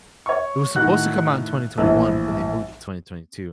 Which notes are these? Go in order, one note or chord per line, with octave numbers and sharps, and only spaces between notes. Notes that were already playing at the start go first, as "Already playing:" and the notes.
C#5 C#6
A2 D#3 F#4 F#5 F#6
A#1 A2 E3